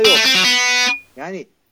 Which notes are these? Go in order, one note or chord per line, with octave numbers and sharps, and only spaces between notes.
C4
A3
C4
F#3
B3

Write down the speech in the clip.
yok. Yani